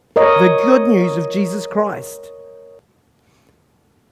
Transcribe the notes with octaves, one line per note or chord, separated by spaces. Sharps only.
A#4 C#5 D#5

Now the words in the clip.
the good news of Jesus Christ.